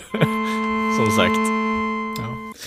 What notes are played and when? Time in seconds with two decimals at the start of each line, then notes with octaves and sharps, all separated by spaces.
0.15 A3 C6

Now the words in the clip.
som sagt. Ja.